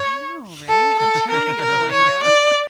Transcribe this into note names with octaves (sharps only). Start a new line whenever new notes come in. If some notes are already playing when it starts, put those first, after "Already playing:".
Already playing: C#5
A4
A4
A#4
A#4
C#5
D5